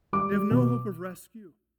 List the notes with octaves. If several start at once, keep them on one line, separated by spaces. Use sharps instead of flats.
G3 D6
G3
B2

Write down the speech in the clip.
They have no hope of rescue.